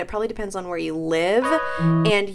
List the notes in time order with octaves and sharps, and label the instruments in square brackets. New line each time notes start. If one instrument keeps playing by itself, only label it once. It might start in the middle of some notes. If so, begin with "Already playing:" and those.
[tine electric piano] B4 C#5 D#5
[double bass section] E3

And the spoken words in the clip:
it probably depends on where you live and